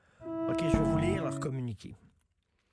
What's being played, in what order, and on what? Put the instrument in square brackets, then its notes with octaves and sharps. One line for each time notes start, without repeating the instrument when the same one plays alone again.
[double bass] E4
[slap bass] F#1 A3
C#3